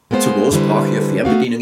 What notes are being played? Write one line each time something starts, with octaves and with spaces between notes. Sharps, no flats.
G#3 A#3 B3 A4 C5
D3 E3 G3 B4 C5
A3 B3 F#4 F5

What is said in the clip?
zu was brauche ich eine Fernbedienung?